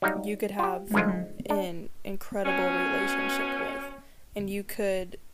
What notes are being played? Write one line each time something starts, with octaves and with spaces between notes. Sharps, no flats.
F#3 G3 D#4 F5
F4 G4
G#2 D3 F3 G#3 F4
D4
B2 C#4